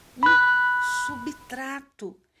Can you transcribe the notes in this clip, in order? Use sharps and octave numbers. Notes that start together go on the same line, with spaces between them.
B5 F#6